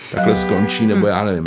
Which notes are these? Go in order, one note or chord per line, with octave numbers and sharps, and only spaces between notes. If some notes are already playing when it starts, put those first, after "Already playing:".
F#3 B3 G4 D#5 F5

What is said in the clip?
takhle skončí, nebo já nevím.